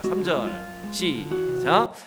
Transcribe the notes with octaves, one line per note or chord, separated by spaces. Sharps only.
G#3 F#4
D3
F4
G#3
F#2 F4
F#2
G#3
G#3
D3
E3 F#4
C3
E3